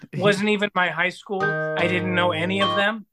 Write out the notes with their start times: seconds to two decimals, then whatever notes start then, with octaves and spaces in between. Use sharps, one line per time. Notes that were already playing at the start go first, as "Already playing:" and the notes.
1.40 D#3 D#6 G6
1.79 G#2
2.61 F4 G4 D#5 C#6 G7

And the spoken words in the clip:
Wasn't even my high school. I didn't know any of them.